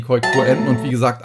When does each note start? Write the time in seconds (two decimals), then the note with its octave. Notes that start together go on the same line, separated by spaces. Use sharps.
0.23 F#3 A5
0.33 A#5
0.38 A3